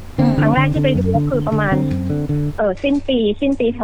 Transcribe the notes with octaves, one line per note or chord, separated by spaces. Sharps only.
D3 C4
D3
D3
D3
F#2
D3
D3
D3
D3 C4
F#2
D3
D3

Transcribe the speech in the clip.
อืมครั้งแรกที่ไปดูก็คือประมาณเออสิ้นปี สิ้นปี